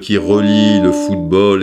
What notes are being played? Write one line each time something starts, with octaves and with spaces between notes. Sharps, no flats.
D4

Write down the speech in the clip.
qui relie le football